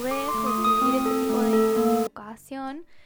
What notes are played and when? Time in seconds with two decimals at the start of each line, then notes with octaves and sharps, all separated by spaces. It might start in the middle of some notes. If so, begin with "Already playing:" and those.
0.11 A4 D6
0.28 C6
0.34 A3
0.46 D#6
0.58 F4
0.65 D#6
0.82 C4
1.06 A4
1.30 A3
1.53 A4
1.76 A#3